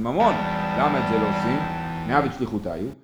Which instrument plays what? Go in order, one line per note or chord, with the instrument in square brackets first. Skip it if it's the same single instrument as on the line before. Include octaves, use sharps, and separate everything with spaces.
[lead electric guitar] E2 [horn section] G#2 F#3 G5 [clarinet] G3 [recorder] A5